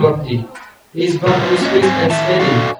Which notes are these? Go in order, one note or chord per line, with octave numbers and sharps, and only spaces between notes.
A#2 C#3 G3 F4 A#4
D4 F4 B4 C5
A#3 C#4 F4 G#4 C#5 D#5
G#2 C4 G#5
D#3 E4 E5 A5
F#4 A4 D5 F5